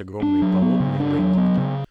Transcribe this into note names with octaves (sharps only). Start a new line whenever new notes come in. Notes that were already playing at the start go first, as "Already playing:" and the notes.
D4
F#3
B3
C#3
D4
F#3
B3
C#3